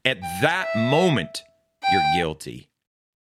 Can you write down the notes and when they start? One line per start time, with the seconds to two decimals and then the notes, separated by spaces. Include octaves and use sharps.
0.22 G5
0.62 E5
1.84 G5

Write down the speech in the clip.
At that moment, you're guilty.